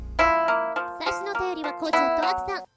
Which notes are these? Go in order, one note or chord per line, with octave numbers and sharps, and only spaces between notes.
F3 E4
A#3
F3
F3
A#3
F3
B3 E4
F#3